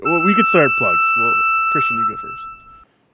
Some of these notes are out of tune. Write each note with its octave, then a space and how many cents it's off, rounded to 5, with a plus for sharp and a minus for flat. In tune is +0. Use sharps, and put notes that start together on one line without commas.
E6 +10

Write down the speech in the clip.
Well, we could start plugs. Well, Cristian, you go first.